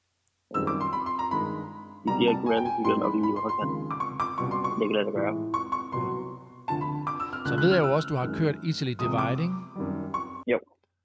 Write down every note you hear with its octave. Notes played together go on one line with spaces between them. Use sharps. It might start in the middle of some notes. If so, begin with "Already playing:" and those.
F#2 D#3 G3 E6
D6
C6
B5
C6
A#5
G2 D#3 G#3 B5
C2 B2 G3 A#5
A5
G#5
G5
G#5
G#2 E3 G3 C6
B5
B5
C6
C6
D#2 C#3 F3 G#3
D6
C#6
D6
C#2 B2 G3 C#6
C6
C#6
A2 E3 G#3
C#6
C#6
C2 B2 F#3 C6
D2 D3 F3 A5
B5
D6
E6
F6
D2 C#3 F3 G#3 F#6
F#6
F6
E6
F#2 D#3 G#3
E2 C3 F3 G#3 D#6
D6
F#2 D#3 G3
C#6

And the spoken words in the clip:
Øh, de siger, at gravelcykel er nok lige i underkanten. Det kan lade sig gøre. Ja. Så ved jeg jo også, at du har kørt Italy Divide, ikke? Jo.